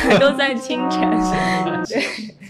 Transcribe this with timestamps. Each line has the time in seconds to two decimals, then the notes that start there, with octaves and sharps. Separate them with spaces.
0.03 C4
0.70 F#3 D#4
1.33 E3
1.64 F3 D#4